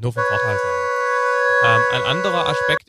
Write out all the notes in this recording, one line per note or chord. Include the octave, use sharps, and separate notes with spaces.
B4 C#5